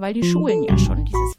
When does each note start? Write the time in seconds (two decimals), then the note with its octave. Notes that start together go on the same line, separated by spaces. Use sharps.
0.22 F3
0.49 A4
0.69 C2 G2 A#2 C#3 F#3 G3
0.86 G#1
1.13 A1 F#4 B5 C#6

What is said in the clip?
weil die Schulen ja schon dieses